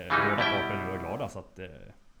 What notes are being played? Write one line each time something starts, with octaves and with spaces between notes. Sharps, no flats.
C#3 E3 G3 G#3 D#4
B2 G3 E4 G5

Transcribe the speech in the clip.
båda parter är glada. Så att, eh,